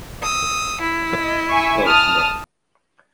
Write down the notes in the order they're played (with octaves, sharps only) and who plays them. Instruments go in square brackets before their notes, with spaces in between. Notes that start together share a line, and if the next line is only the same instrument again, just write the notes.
[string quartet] D#6 E6
E4
[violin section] D#5
E5 G#5 C#6
A5 D#6 F6